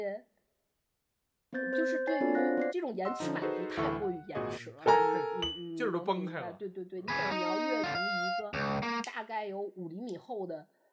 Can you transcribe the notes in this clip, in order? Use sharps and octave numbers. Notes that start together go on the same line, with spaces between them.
B3 C4 C5 G6 A6
C5 G6
C#5 G#5 A6 C7
C4 D4 F4 F#4 A4 D5
C5 C#5 F5 F#5 F#6 A#6
B3 D5 C7
D#5 F#5 C6 E6
D3 F3 D#4
D#4 F#4 G#4 A4 B4 C5
D2 A2 E3 E4 A4 C#6
F#5
G#1 A#2 F#4 G#4 D#5
A4 A#4 G#5 A#5
F#7
G#4 B4
D#4
D3 F4
F5
C#2
A#3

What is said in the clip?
呃就是对于这种延迟满足太过于延迟了，你嗯太太你你劲儿都崩开了对对对，嗯你想你要阅读一个大概有五厘米厚的，